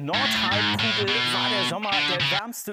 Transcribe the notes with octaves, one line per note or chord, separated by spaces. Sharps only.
G#2
A2
G#2
A2
B2
D3
C#3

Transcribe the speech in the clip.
Nordhalbkugel war der Sommer der wärmste